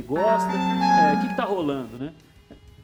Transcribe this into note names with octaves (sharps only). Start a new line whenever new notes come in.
G3 A#5
F#3
C4 A5
A#3
G#5
F#3
G#3